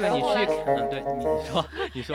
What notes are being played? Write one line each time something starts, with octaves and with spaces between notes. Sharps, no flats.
G#3
B3
G#3
D#3
C#3
C#3
D#3